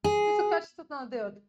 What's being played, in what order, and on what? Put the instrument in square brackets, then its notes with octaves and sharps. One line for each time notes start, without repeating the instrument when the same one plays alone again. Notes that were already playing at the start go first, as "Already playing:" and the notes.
[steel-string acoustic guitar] G#4